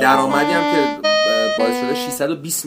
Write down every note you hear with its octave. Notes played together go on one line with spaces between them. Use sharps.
A5
D4
D#5
B3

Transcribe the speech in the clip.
درآمدی هم که باعث شده 620